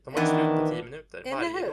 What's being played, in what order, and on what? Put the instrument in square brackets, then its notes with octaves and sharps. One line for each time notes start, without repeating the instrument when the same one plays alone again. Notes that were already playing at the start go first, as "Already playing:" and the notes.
[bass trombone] D#3 [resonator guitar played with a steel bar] E3 B3 D4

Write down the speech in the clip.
De var ju slut på 10 minuter Eller varje hur?